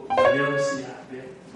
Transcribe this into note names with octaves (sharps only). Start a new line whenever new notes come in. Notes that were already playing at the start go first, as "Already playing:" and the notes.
G5
C5
C#5